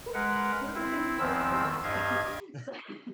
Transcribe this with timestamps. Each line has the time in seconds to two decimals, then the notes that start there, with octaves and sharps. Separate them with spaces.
0.14 G#3 A#4 B4 F#5
0.75 C4 E4
1.18 E2 D#3 F3 C4 E6
1.83 G2 G4 D#5 F5 G#6